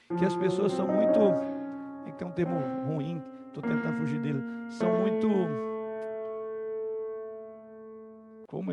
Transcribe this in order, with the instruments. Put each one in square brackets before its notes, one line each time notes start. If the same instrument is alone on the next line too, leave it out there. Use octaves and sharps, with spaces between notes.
[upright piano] F3
F#3
C4
D#4
C#4
C4
A#3
A3